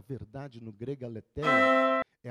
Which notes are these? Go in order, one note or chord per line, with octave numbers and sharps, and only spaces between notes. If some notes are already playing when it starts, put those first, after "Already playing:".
C4 E5